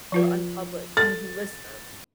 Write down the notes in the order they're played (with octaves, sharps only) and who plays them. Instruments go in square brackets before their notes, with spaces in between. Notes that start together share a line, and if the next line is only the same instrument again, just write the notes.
[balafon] F3 F4 B4
[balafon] A4 [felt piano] A6